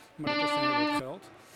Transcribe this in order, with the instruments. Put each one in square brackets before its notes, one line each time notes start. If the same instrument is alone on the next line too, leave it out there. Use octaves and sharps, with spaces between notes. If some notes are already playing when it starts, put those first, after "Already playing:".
[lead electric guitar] D4